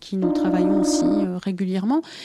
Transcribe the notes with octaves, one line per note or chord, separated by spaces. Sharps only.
D4 D#4 F4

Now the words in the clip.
qui nous travaillons aussi euh, régulièrement.